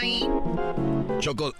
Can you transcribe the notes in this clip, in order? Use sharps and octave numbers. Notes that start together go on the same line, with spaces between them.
F#3 A#3
C4 C#4 E4 G#4 A#4
E3 F3 A#3
F#4 G#4 C5 F5
C#3 F#3 A3 E4
A3 G4 B4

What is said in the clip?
ahí? Choco,